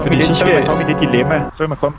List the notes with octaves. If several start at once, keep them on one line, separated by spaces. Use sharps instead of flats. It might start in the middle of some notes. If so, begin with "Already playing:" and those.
Already playing: D2 C#3 F#3 B3
C#5